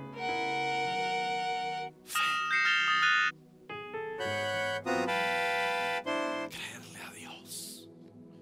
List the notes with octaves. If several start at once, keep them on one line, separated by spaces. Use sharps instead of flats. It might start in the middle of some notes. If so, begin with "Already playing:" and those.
A#4 F#5
D#6 F6 A#6 E7
G6 A#6 C7 C#7 E7
F6 A6 E7 F7 G7
D#6 A6
F6 F#6 A6 D#7 F7
C#5 F#5 B5 F#6 G6
B3 C4 F4 F#4 A#5 D#6
B4 F5 G5 A5 B5
D4 E4 C5 C6